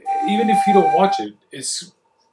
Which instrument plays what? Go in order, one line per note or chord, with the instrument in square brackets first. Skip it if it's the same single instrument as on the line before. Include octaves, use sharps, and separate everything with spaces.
[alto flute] G5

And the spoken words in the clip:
even if you don't watch it, it's